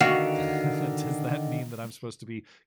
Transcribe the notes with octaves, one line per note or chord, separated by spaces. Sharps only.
D3 D#3 F#4 F5